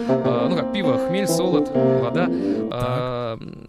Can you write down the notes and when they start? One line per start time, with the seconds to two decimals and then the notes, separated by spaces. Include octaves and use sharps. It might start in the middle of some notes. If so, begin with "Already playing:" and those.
Already playing: A#3
0.09 C3
0.24 C3
0.33 A#3
0.39 C4
0.84 C4
1.29 E3
1.52 D3
1.74 C3 A#3
2.13 E2
2.26 F2
2.39 G2
2.51 A2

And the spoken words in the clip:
э, ну как, пиво, хмель, солод, вода. э,